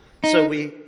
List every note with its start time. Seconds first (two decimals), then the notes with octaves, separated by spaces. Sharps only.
0.24 D#4